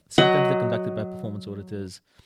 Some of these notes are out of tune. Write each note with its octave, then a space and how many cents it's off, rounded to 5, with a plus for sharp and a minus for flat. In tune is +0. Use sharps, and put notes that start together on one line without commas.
F#3 -5 D#5 +0 F#5 +25